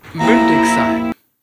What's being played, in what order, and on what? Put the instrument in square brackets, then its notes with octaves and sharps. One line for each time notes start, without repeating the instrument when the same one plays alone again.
[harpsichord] D#2 F3 C4 [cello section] E4 [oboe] A#5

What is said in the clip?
mündig sein,